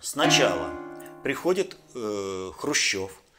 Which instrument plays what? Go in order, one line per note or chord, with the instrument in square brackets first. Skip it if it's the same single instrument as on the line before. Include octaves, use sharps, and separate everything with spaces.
[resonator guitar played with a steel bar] D#3 C#4 D4 F4 D#5 F#5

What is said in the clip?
Сначала приходит э, Хрущев,